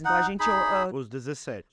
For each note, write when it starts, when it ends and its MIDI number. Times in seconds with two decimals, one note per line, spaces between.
0.05 0.27 63
0.05 0.27 78
0.40 0.83 63
0.40 0.83 68
0.40 0.83 83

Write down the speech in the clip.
Então a gente. Uh, os 17.